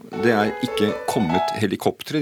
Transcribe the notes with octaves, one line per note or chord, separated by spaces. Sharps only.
F#4 A4
G#4 B4
A4 C#5
B4 D5
F#5 A5
F#5
E5 G#5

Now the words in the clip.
Det er ikke kommet helikoptre.